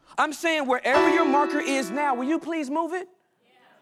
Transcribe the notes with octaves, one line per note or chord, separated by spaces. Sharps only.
E4 F#4 D5 E5 A5 B5